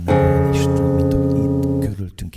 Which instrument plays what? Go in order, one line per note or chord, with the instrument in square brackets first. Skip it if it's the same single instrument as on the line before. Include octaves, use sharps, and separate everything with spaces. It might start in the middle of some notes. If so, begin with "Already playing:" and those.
[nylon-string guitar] F2 C#3